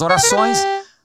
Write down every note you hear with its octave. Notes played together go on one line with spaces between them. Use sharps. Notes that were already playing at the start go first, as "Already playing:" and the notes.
C#5
G5
A#4
B4
G4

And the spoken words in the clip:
orações